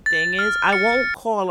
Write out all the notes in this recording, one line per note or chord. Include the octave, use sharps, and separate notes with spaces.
A6
F6
C#7